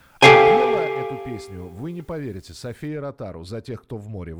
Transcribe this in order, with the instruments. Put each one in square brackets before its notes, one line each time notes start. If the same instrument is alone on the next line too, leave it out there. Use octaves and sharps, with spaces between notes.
[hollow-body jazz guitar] G4 A4 F5 G5 G#5